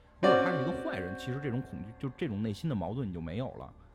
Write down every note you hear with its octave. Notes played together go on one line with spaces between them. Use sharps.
C4 C#4 F#4 D5